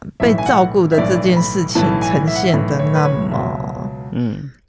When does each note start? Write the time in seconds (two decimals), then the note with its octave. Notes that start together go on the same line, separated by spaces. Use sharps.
0.20 B1 A2 E3 E5
0.38 G#5
0.46 F#5
0.92 E5
0.98 B1 A2 E3 D5
1.37 B5
1.75 B1 A2 E3 A5
2.02 G#5
2.27 E5
2.36 F#5
2.44 E5
2.53 B1 A2 E3
2.79 C#5
2.95 B4
3.05 C#5
3.31 C#2 B2 F#3 E5